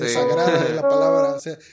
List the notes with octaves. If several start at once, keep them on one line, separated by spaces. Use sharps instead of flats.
B3
C#4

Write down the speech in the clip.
desagrada la palabra, o sea,